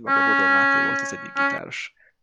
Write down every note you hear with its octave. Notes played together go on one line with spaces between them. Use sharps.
C#4
C#4